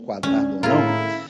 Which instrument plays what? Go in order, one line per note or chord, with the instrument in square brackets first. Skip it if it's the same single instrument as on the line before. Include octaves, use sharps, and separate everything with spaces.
[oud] D2 [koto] C#4
[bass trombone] A2 [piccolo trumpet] E4 [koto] F4 [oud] G#4 A#4